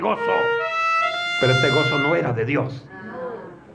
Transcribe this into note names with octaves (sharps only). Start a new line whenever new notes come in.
A#4
E5
F5